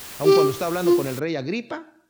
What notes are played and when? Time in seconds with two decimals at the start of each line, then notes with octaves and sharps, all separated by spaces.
0.24 G4
0.84 F4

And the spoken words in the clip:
Aun cuando está hablando con el rey Agripa,